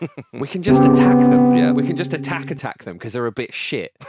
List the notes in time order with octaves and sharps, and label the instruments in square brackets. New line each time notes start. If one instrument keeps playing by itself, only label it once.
[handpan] C#3 C4 G4 [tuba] B3